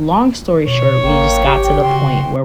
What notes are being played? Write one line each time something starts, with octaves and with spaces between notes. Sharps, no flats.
B2 C#5
G#1 A#3 G5
G4
C#3 F#4 C6